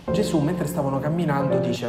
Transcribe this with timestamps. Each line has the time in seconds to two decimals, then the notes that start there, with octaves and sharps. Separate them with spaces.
0.07 D2 D3 F3 C5
1.40 C5
1.49 C3 F3 D5